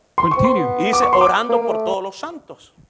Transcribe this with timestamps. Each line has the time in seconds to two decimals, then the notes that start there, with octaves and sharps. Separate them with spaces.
0.18 C6
0.31 C#6
0.36 C4
0.44 C6
0.56 B3
0.93 D6
1.02 C#6
1.13 C6
1.21 D6
1.49 A#3
1.61 A#3
1.68 A3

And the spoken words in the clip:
continue. Y dice, orando por todos los santos.